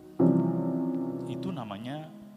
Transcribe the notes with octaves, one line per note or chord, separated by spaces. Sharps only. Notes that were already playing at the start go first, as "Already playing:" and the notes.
C3 E3 F3 G3 C#4